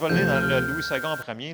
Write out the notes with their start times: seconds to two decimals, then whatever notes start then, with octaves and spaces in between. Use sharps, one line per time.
0.09 D2 C3 F3 G6
0.35 F6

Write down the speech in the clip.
vais le lire dans le Louis II en premier,